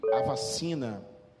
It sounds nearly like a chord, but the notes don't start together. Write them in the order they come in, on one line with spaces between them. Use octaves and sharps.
A4 C#5 G5 D#5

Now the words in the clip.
a vacina